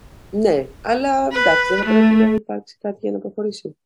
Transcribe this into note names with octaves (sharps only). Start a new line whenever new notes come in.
B4
A3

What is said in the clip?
Ναι, αλλά εντάξει, δεν θα πρέπει να υπάρξει κάτι για να προχωρήσει.